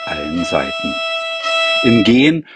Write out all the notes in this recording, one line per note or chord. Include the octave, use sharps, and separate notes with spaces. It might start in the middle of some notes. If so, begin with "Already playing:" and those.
Already playing: E5
E5
E5